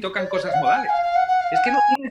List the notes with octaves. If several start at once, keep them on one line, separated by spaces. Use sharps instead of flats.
C#5
D5
C#5
C#5
F5
F#5
F#5
G#5
F5
F5
F#5
F#5
F5
F#5
G#5